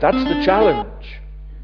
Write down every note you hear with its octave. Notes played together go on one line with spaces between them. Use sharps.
C4
D4
E4
G#4